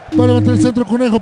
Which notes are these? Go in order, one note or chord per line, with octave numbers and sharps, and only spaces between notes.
G#2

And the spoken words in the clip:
Va a levantar el centro conejo.